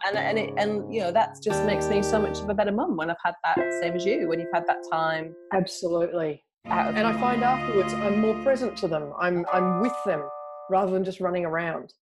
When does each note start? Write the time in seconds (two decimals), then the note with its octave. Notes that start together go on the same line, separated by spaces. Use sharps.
0.14 G#2 C#3 D6
1.50 D#2 D#3 G3 G4 D5 A5
3.57 F4 C5 E5
6.65 D2 F4 D#5
9.46 D5 F#5 A5 B5 D6 D#6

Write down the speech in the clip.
and and it, and you know that just makes me so much of a better mum when i've had that same as you when you've had that time. Absolutely and I find afterwards I'm more present to them. I'm I'm with them rather than just running around.